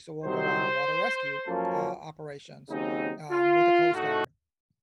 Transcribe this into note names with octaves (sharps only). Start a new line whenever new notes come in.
C2 C3 F#3 C4 D#4 C5
F#2 F3 A#3 C#4 A4
D#2 C#3 F#3 C4 D#4
F4
A2 A3 D#4 F#4